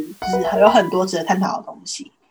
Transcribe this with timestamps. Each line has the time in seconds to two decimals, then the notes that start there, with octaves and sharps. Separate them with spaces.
0.22 F#5
0.33 B4
0.44 E5
0.56 A#4
0.67 B5